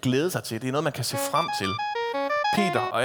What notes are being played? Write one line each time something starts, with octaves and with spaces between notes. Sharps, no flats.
C#4
D6
G#5
D6
G#5
A#4
C#4
D5
G#5
F4
F#4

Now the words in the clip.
glæde sig til. Det er noget, man kan se frem til. Peter og